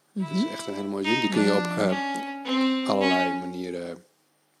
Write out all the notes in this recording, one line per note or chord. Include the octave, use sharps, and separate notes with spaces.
E4
D#4
D4
C#4
C4
C#4